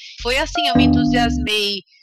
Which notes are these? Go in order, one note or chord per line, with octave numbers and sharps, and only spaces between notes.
F1
F5
E2 D#3 B3 D4
G1
C#2